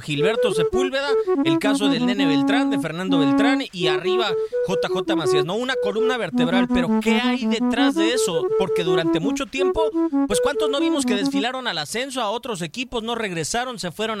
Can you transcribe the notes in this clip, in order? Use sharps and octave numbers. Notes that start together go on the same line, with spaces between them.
A4
B4
F#4
A4
F#4
A4
F#4
C#4
E4
C#4
C#4
A3
B3
C#4
C#4
F#4
F#4
A4
B4
B4
F#4
E4
F#4
B4
A4
B3
B3
B3
A3
A3
B3
A3
B3
C#4
E4
A4
B4
F#4
A4
A4
F#4
E4
C#4
F#4
A4
E4
C#4
B4
A4
E4
C#4
B3
C#4
C#4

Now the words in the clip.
Gilberto Sepúlveda, el caso del Nene Beltrán, de Fernando Beltrán y arriba JJ Macías. No una columna vertebral, pero ¿qué hay detrás de eso? Porque durante mucho tiempo pues cuántos no vimos que desfilaron al ascenso a otros equipos, no regresaron, se fueron